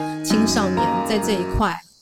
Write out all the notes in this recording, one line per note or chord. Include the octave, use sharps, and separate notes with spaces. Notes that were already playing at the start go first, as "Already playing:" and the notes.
Already playing: D#3 G#5
F#2
A#3 A#5
F#3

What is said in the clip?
青少年在这一块